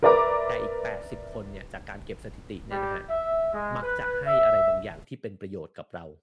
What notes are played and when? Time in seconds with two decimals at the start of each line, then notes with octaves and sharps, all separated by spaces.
0.03 A#4 B4 D5 E5 A#5 D6
2.71 G3
3.10 E5
3.53 G#3
3.83 B4
4.27 E5